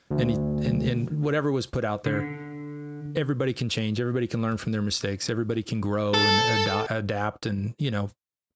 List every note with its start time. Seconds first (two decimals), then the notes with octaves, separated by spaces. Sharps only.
0.11 D2
2.06 D3
6.14 A4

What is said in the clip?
and he and, and whatever was put out there. Everybody can change. Everybody can learn from their mistakes. Everybody can grow and ad- adapt, and you know,